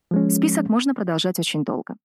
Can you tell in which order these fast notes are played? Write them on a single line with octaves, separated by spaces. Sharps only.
F3 G#3 C#4